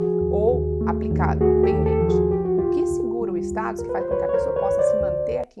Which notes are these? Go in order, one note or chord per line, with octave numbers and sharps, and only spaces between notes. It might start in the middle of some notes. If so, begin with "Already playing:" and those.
Already playing: F3 F#4 G#4
D#2
D#2
A3
D#2
A3 F#4 G#4
G4 A4
D#2
G4 A4
F3
F#4 G#4
D2 G4
F#4
D2 F4 G4
D2
G3
D2
D2 A#4
B4
C5
D2 B4 C#5
C#5
A#4 C5
D2
B4 C#5
D2
C5 D5
D2